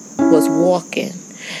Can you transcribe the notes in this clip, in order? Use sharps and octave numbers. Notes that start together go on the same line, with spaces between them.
C#4 E4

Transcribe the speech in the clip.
was walking.